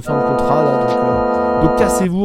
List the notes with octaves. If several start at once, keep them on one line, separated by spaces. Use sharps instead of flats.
F3 A3 B3 D#5 F6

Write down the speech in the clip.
fin de contrat donc, cassez-vous,